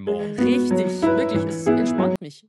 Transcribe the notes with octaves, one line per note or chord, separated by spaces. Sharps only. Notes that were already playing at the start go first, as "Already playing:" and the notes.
G#3
B3 F#4
F#3
E4 B4
E3
B3 E4 G#4
F#3